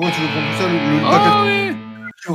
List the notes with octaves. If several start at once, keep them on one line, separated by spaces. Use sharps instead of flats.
A2 G#5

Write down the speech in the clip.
ouais, tu veux prendre tout ça Le, le- le paquet Ah oui on,